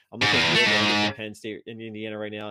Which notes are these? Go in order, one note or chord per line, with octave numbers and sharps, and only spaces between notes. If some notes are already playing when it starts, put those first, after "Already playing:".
G#2
E2
E2
A3
G#2